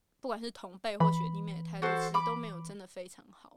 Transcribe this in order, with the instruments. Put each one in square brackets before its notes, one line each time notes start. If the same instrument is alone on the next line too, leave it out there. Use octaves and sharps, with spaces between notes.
[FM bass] E3 [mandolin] B5
[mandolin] F#4 A4 C5
B5 D6